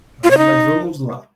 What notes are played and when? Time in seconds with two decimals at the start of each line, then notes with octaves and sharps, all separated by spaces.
0.24 F4
0.31 C#5
0.38 D#4